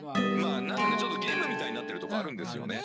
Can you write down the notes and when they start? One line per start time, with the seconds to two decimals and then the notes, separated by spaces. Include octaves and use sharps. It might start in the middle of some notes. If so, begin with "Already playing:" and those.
0.15 G3 B3 D#5 E5 D#6 A6
0.77 G#3 F#4 G#5 C6 D7
1.28 A3 D4 G5 G#6 D#7 E7